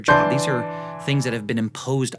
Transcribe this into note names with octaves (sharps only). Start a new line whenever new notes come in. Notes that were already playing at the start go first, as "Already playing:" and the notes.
E3 D4 A5 C6 G6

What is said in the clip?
job. These are things that have been imposed